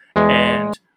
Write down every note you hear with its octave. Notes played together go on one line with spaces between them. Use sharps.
E2 G#3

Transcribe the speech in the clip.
and